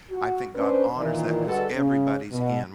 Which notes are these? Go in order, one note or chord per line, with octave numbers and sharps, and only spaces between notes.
F#4
C#4 D4 B4 C5
A#2 D#3 E3
D3 G3 G#3 F#4 A4 B4
C#3
B2